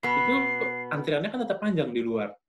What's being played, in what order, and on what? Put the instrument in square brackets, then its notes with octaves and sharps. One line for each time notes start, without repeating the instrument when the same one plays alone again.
[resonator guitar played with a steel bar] B2 B3 [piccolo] C7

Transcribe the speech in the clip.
Itu antriannya kan tetap panjang di luar.